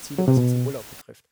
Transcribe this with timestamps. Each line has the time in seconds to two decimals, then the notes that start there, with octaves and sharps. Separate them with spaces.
0.18 F#3
0.28 C3
0.37 B2